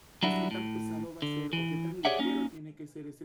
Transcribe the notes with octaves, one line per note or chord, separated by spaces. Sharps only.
F#3 G3 D4 E4 F#4
A2
D3
E3
G4 G#4 C#5 D5 E5 F#5
A#3 C#4 D#4